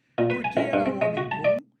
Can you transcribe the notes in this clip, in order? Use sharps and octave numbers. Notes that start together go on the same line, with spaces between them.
A#2
B4
G#5
A1
G2
C4
G#3
F#4
A5
D5